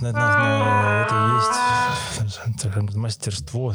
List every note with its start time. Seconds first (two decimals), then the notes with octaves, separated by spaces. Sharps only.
0.15 D4
0.38 C#4
0.60 B3
0.82 G#3
1.05 A3
1.27 A3
1.51 B3